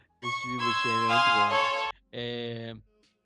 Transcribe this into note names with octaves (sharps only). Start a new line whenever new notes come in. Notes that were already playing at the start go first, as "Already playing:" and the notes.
C#6
C6 E6 G#6
F5 G#5 C6 D#6
A4 C#5